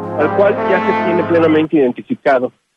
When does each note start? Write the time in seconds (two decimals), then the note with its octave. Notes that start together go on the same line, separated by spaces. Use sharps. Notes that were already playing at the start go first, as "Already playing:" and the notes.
Already playing: G#2 F3 G#3 C4
0.19 G3
0.58 A3
1.34 E4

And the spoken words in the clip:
al cual ya se tiene plenamente identificado.